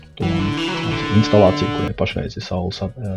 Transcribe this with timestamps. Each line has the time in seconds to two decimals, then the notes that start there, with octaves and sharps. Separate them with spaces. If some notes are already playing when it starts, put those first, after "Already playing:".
0.22 E3
0.39 D3
0.57 E3
0.68 F#3
0.74 E3
0.91 D3